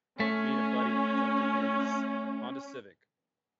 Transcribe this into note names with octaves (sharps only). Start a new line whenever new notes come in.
A3 C#4